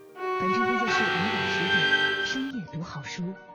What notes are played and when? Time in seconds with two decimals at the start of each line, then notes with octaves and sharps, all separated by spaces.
0.17 F#4
0.88 G4 A4
1.60 G6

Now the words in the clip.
凡尘工作室每晚十点，深夜读好书，